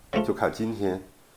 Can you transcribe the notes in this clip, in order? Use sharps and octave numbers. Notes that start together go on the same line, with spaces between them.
C#3 F3 A3 F4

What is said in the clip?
就看今天